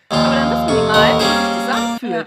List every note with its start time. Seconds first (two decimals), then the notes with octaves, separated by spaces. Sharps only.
0.11 D#2 A#2 F3 F4
0.68 F2 C3 C#6
0.94 A1 D#2 A#4 D#5 F#5
1.20 G3 A#3 C4 C#4 G#4 C5
1.73 A#3 D5